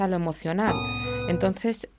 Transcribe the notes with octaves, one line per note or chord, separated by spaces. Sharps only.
C2 A2 A#3 B3 C#4 A4 D#6
B4